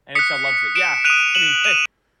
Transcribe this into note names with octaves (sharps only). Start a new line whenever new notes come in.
D#6 F#6 B6 C#7
D7 E7
F#6 D#7 F7
D#6
E7 F#7
D#7 F7